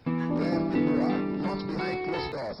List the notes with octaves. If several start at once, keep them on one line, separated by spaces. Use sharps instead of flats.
E3 B3
D4
G3
E3
D3 B3
G3
G3
F#4
A4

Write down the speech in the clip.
where people are, not behind closed doors.